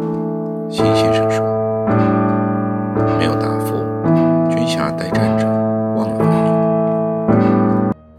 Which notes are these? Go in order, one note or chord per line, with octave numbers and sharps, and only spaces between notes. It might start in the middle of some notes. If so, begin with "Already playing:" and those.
Already playing: E3 A3 D4
A2 A3 E4
A2 G3 D4
A2 A3 D4
E3 B3 E4
A2 A3 E4
E3 A3 E4
A2 G3 B3 D4